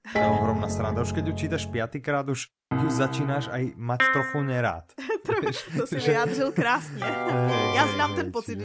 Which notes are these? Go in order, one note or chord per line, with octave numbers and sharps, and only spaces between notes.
F#1 A3 G#4 D#5 G#5 B6
C2
C4
D3 C#5
B2 G4 F5
A#3 C#4 B4 C6 D6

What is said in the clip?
To je ohromná sranda. Už keď ju čítaš piatýkrát, už ju začínáš aj mať trochu nerád. to si vyjádřil krásně. Hej, Já hej, znám hej, ten pocit, čiže...